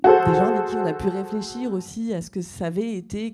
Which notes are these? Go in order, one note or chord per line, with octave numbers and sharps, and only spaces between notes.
F#4 G#4 A4 C5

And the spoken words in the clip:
des gens avec qui on a pu réfléchir aussi à ce que ça avait été